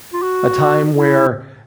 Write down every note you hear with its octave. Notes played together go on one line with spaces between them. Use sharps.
F4
F#4
E4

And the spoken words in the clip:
A time where